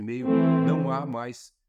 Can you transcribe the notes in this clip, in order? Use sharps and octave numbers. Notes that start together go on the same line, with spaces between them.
E3 A3 C4